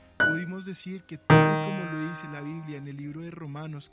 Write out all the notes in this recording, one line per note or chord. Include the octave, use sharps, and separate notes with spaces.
F#6
D#3